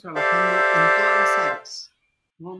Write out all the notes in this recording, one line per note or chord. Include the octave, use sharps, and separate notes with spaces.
G4 A4 C5 D5 E5 F5